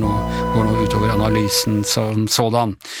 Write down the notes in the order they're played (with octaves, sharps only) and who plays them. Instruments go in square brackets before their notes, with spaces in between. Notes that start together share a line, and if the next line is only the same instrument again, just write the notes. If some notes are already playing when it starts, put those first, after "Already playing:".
[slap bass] A#1 [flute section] B4 [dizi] B5